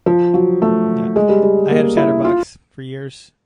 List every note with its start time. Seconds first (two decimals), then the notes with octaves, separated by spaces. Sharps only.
0.06 F3
0.34 F#3
0.62 A3
1.16 G#3
1.29 G3
1.43 G3
1.70 A#3
1.97 E4
2.25 F4